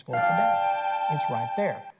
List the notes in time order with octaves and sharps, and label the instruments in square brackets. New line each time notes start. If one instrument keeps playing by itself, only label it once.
[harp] D5 F5 [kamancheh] G5 A5